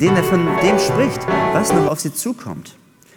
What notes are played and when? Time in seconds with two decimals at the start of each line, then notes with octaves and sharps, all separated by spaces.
0.06 B2 F#4 A4
0.27 F#4
0.47 F#3 A3 C#4
0.58 C#5
0.67 G4 B4
0.88 B2
1.28 F#3 A3 C#4
1.70 D3 G4 B4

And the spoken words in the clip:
denen er von dem spricht, was noch auf sie zukommt.